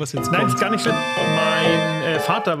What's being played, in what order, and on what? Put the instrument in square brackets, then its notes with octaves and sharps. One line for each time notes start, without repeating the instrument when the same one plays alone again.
[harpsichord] C2 [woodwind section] C3 F5 D#6 [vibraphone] B3
[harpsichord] D#2 D#4 E5 [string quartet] C5 A5 D6
[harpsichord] A#2 C#3 F#3 [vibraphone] G#3 A#4 D#6 [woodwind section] D#5
[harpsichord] F#2 A2 B3
[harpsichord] G#3 [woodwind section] A4 D5 G#5 [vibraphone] F#5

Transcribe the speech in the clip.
was jetzt kommt. Nein, ist gar nicht schlimm. Mein äh, Vater